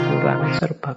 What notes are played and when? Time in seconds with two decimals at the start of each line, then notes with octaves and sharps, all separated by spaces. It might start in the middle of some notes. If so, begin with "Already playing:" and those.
Already playing: C3 D#3 F4
0.40 C3 D#3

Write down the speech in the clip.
kurang, serba